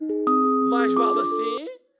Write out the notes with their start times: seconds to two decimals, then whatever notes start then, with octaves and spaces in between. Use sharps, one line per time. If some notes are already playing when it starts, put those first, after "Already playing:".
Already playing: D#4
0.09 G#4
0.27 C4 D#6
0.45 G#4
0.61 C4
0.79 G#4
0.97 F4 D6
1.14 D4
1.31 A4